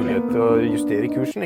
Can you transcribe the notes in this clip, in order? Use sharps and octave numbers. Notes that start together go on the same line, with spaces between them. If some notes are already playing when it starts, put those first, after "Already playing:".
Already playing: B3
A#3
B3
B3
D4
D4
D#4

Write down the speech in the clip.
mulighet til å justere kursen.